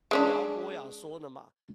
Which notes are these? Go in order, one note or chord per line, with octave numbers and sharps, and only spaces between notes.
G#3 C#4 D4